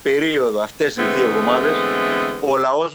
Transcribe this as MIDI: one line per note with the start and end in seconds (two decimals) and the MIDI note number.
0.98 2.53 50
0.98 2.53 52
0.98 2.53 56
0.98 2.53 57
0.98 2.53 59
0.98 2.53 60